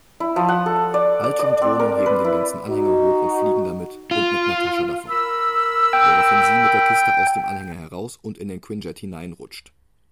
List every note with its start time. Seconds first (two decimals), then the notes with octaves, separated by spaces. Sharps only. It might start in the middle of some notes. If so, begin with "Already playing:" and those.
0.20 E4
0.36 F3
0.48 F#5
0.66 A4
0.94 D5
1.24 D5
1.39 D5
1.62 C4
1.79 A#4
2.06 B4
2.24 E4
2.68 D#4 F#4
4.11 F4
5.09 A#4 B5 E6
5.93 G5